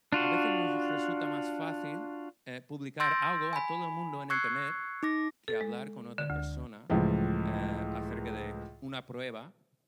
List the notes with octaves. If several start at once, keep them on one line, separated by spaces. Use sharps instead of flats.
D4 F4 F#4
C6 E6 G6 A6 A#6 D7
G#5 B5
C#6 E6 F#6 G#6 C7 C#7
D#4 D6 A#6
A4
G#3
D3
D2
C#2 A2 E3 F3